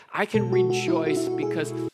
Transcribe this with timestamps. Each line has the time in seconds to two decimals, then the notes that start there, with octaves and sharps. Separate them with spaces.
0.34 B2 G#3 A4
0.52 F#4
0.70 F#4
0.88 E4
1.06 F#4
1.16 E4
1.27 F#4
1.43 G#4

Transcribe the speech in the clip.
I can rejoice because